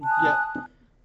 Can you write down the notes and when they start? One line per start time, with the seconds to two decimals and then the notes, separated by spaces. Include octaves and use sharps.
0.02 A5
0.05 F#6
0.07 G#5
0.10 D#6